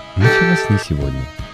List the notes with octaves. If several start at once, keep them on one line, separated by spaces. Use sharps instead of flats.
G4 A4